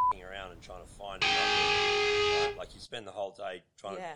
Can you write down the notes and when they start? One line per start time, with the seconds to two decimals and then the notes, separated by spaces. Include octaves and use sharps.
1.22 G#4 G5